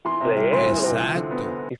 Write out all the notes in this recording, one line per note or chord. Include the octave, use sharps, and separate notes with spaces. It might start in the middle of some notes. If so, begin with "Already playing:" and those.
E3 C6
C3
G3
D2 C6
E3
C3
F3
D3
B3